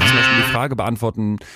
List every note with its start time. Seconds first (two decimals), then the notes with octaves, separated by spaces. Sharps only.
0.02 C3